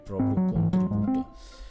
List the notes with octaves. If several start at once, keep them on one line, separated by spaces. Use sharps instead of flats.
G#2 C4
F#3
G#2 E3
F#3
G#2 G#3
C4